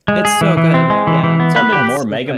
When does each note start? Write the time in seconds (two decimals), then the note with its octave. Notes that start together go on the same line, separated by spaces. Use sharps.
0.08 G#3
0.25 G#4
0.41 E3
0.57 E3
0.74 C4
0.90 G#3
1.07 E3
1.23 E3
1.40 B3
1.56 B4
1.72 G4